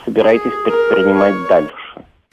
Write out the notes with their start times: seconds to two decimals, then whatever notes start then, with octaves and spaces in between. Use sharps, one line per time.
0.21 G#4
0.68 A#4
1.15 C#5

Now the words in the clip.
собираетесь предпринимать дальше?